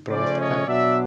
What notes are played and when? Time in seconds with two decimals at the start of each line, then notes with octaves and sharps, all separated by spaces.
0.11 C#3 F3 A3 C#4 C5 D5
0.38 C#5 D#5
0.66 B2 F#3 B3 D4 D5 E5